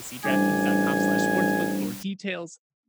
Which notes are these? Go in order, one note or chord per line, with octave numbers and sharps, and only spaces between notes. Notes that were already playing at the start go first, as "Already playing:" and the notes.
A1 G3 D4 C5 G#5